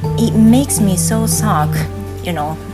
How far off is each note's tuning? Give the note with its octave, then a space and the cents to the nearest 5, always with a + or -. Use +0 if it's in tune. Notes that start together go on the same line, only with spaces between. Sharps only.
D#3 -5
E3 -5
D#3 +0